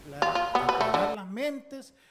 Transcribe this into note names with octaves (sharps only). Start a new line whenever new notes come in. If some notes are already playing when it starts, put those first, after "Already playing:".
F4
F4
B3
B4
A3
D3